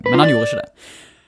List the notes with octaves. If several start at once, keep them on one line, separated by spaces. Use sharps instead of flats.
B4
F4
D5